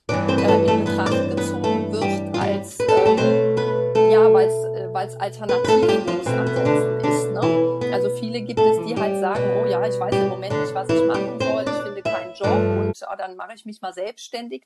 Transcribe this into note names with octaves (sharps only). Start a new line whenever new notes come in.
G2 E3 B3 D4 D5
C4 C5
B4
A3 A4
A3 A4
B3 B4
D5
C4 C5
B3 B4
A3 A4
G3 G4
F4
G3 G4
B4
A4
G4
A3 A4
B2 A3 C4 C5
B3 B4
A3 A4
B3 B4
B4
A3 A4
F4
G3 G4
F3 F4
B2 A3 C4
B3
C4
D3 D4
D3 D4
E3 E4
B3
A3 A4
G3 G4
B2 G3 B3
G3 G4
D3 D4
E3 E4
G3 G4
C4 C5
D4 D5
E4 E5
G2 F3 A3 D4 D5